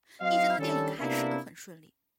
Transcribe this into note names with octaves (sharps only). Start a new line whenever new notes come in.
F#3 C4 D#5 F5
D#3 G3 C#4 D4 A4
C3 A#3 B3 D4 E4